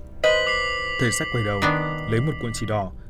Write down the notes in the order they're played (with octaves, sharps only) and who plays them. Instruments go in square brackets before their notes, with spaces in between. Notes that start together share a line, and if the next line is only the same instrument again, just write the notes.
[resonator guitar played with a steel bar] B4 C5 D#5 [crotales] B6 F#7
[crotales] D6 B6 C7
[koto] D#3 B3 D4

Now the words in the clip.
Thầy sách quay đầu, lấy một cuộn chỉ đỏ,